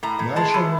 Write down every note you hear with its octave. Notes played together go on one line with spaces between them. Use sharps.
A2 A#5
A2
G#3 A5
E3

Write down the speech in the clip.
Дальше